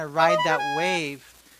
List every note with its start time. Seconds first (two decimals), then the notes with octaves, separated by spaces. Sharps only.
0.18 E5
0.28 D#5
0.38 B5
0.49 B4
0.59 G#5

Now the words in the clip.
of ride that wave.